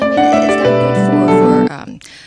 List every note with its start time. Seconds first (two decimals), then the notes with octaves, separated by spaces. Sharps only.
0.02 A3 D5
0.17 D4 F#5
0.33 A3 E5
0.49 G4 D5
0.65 B2 B4
0.81 B2
0.97 G3
1.12 D4
1.28 F#3 A4
1.44 B3